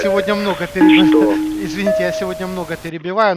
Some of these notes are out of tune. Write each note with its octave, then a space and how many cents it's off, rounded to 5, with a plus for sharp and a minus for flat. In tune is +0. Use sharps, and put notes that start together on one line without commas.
D5 -30
D#4 -5
D#5 +30